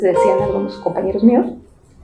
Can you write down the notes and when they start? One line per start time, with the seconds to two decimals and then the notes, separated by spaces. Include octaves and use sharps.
0.14 A#4 C5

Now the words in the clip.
decían algunos compañeros míos.